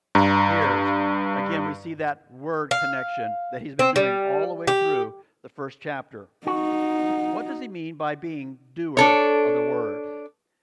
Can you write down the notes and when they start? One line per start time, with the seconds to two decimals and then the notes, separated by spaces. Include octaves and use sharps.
0.15 G2 A#5
2.71 F5
3.79 C4
3.96 G3
4.67 G4
6.47 D#4 F#4
8.97 D4 A4 C#5